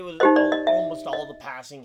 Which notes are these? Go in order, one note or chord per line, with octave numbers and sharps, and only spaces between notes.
D#4 G4 C5 D#5
D5
D#5
E5
D#5